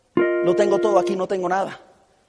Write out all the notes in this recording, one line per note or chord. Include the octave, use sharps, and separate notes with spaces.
F4 A#4 D#5